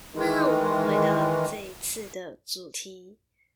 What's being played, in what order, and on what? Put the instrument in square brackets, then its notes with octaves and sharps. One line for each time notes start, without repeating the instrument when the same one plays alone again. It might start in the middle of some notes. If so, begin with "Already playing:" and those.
[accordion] D#3 E3 G#3